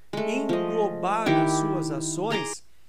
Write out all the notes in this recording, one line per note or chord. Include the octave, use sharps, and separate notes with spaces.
G#3 A3
F3 D#5
D#3 E4 G4 D6
G#4 A#5 C6 D6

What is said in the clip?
englobar nas suas ações